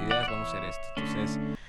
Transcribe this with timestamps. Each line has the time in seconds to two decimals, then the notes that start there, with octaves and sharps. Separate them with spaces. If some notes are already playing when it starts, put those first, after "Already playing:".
Already playing: E3 B3
0.11 D5 F#5
0.23 D5
0.28 C#5 E5
0.97 D3 A3 C#4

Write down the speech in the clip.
ideas, vamos a hacer esto. Entonces,